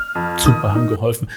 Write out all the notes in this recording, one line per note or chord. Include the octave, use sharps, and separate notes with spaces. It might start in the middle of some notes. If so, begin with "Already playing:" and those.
Already playing: F6
F2
D#3 D#6
D#4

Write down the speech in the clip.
Super, haben geholfen.